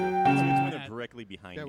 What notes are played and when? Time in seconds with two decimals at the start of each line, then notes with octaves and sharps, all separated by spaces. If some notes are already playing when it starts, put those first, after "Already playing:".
Already playing: F#3 G5
0.25 C#3 G5